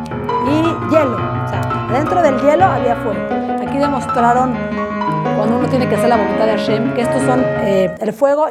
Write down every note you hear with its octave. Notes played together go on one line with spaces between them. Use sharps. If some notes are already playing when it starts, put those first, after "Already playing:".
Already playing: D#2
E1
A#3 B5
B1
A#2 D#6
A#2
E6
A#2 D#6
B1
B1
B1
A#2 E6
B1
C#4 D#6
G#3
C#4
B1
C#4
C#4
G#3
B3
B3
D#2
D#2 E6
D#2
E6
D#2 D#6
D#2
G#3
G#3
C#6
G#3
B5
D#3
B3 C#5
G2
D#3
G#3
G#3 D#5
E2
C#4
G#3
C#3 E5
C#3
E2 D#5
C#3
D#2 D#5
D#2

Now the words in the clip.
y hielo. O sea, adentro del hielo había fuego. Aquí demostraron, cuando uno tiene que hacer la voluntad de Hashem, que estos son eh, el fuego